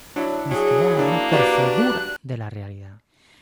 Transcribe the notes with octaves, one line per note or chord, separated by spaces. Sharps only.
F#3 D4 E4
F#3 G#4
A#3 D4 E4
D4 F#4 G4 B4 A#5
F#6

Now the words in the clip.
bizquear, una torcedura de la realidad.